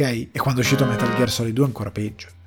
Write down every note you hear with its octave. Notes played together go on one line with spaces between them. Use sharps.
C#3 G#3 C5 F#5
F#3 A#4 D#5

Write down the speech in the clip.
E quando è uscito Metal Gear Solid 2 ancora peggio.